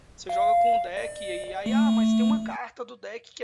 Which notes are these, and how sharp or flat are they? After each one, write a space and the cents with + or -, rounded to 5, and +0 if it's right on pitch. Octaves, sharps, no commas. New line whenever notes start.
F5 -10
D5 +35
A3 +10